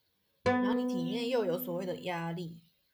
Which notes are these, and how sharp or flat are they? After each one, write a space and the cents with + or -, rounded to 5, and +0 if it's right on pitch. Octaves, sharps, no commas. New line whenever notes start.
B3 +20